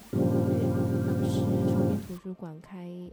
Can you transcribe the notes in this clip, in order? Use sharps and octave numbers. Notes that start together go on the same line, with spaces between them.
G2 A#2 C#3 F3 G3